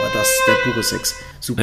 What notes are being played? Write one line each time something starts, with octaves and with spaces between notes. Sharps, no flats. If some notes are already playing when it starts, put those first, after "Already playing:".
Already playing: C5
B4